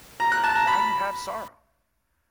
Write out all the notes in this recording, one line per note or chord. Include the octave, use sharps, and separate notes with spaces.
A#5
F#6
A5
A#5
B5